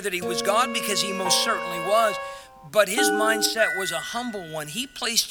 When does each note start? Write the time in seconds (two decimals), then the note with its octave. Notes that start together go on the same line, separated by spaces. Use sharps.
0.22 A#3 C#5
1.25 C5 G5 A#5
2.97 D4 D#4 G#4 G5 F#6 F#7
3.59 F#6 A#6 B6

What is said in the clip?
that he was God because he most certainly was, but his mindset was a humble one. He placed